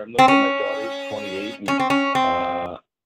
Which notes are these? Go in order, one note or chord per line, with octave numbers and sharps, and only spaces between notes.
C4
C#4
C#4
C4
C#4
C4